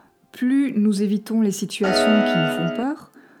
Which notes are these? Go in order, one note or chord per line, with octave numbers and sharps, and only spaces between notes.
B3 C#4 D#4 G#4 E5 F#5 A5 F6